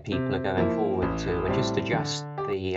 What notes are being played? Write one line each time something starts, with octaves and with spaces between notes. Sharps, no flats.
C3
F3 A#3 E4
A1
A2 G3 C4
D3
G4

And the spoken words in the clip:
people are going forward to and just adjust the